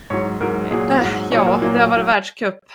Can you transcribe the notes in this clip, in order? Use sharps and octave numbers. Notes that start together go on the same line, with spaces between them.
G#2 F#3 C#5
G#2 F#3 A#4
A#2 F#3 G#4
G#2 F#3
A#2 F#3 C#5
A#4
A#2 F#3 A#3
F#3